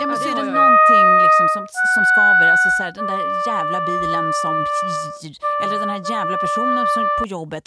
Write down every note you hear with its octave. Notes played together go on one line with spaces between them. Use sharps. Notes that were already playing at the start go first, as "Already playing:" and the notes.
Already playing: D5
D#5
F#5
D5
D5
D5